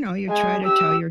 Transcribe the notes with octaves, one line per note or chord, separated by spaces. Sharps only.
G#3 G#5
G4 E6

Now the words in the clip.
know, you try to tell your